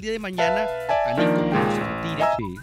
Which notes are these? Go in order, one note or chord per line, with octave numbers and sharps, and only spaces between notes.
B4 E5 F5 A5
D5 E5 G#5 A5
D#3 F3 A#3 D4 A#4 D5
D#2 A#2 G#3 G5
A1
D#5 E5 G#5 A#5 E6